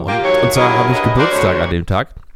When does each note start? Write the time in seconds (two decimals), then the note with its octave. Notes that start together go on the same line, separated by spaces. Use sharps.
0.08 A#3 F4 G4
0.23 D#2 F#3 C#5
0.56 G2 F#3 E4 G#4 A#4 D#5
0.93 G2 G#4 B4 D#5
1.17 F#4 A#4 C5 D5
1.31 D2 C#5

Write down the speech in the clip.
und, und zwar habe ich Geburtstag an dem Tag.